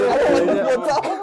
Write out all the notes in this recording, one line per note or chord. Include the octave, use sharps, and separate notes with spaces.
D4 F4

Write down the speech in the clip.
wasit futsal.